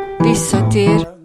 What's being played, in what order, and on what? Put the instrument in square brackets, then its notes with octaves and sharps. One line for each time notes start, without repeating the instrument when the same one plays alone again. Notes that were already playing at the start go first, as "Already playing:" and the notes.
Already playing: [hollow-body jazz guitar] G4
E3
A2
E3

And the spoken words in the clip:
visszatér